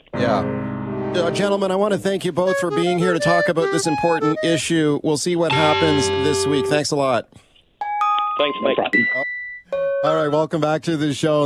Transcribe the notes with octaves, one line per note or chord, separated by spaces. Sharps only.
C2 G#2 C3 D#3 G#4 C5
A3 D#4 G4
C#5
G#4
F5
A4
D5
G4
G#5
A4
D#5
G4 A5
G#5
D#6
C6
B6
C#5
E6